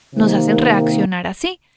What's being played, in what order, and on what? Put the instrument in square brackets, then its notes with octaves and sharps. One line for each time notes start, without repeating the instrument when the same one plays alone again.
[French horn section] C3 D#3 A#3